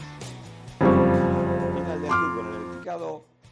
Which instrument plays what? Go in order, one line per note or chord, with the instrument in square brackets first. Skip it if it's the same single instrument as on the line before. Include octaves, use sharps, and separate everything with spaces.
[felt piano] F#1 G3 C#6 [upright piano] F2 F3
[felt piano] C6 D6 F6